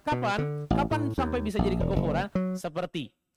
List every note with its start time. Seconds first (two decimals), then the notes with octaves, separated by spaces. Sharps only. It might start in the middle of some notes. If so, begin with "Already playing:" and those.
0.12 B2
0.38 D3
0.70 A1
0.91 A2
1.18 D#2
1.59 A#1
1.80 E1
1.96 F#1
2.35 F#3